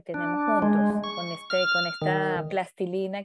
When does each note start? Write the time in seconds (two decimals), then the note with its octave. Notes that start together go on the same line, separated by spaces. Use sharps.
0.14 D4
0.62 G#3
1.04 C#6
1.50 F6
2.02 D#3